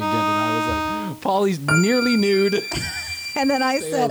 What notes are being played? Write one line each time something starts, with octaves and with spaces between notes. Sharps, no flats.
D#4
F6 D7